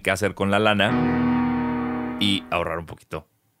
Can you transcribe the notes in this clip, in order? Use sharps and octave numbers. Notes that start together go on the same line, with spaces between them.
E2 B2 D#3 B3